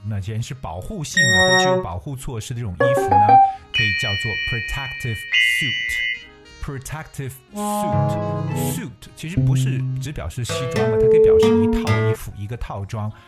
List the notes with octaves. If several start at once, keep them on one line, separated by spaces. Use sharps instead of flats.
F#3 A#6
C#5
G4
G#5
G5
A#6 D7 D#7 F#7
B6 C7 D#7 F7 F#7
G#3
G#2 C#3 E3
E4 G#5
E2 A4 A5 B5
C3
E3
A3
A#3
A2